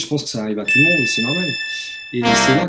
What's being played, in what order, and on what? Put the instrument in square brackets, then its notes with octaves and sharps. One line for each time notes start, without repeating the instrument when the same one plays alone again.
[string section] A6 [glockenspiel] E7
[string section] C2 C3 [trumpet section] A3 A#3